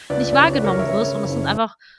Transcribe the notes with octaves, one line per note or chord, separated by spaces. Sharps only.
C#2 B4 D5
C#2 D5
C#5
C#2 B4
A#4 C#5
C#3 C#5 E5
C#3
F#1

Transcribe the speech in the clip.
nicht wahrgenommen wirst. Und das sind einfach